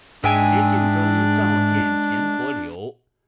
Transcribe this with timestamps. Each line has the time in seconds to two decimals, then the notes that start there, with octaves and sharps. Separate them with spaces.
0.24 G#2 G#3 D4 E5 G5 G#5